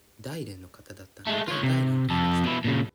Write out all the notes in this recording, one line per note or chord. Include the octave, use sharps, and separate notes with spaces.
G#3 A3
F4 C#5
C3
F2 A4
B2 E4
A#2 C#3